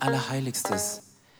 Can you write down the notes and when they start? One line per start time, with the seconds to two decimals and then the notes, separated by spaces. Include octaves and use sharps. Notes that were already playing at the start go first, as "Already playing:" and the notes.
0.07 A#3
0.65 G3
0.72 G#3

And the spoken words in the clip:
Allerheiligstes,